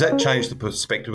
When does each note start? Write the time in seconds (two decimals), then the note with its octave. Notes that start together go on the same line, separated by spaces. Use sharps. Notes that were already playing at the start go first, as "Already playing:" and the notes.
0.04 D#5
0.12 C#4
0.21 A#4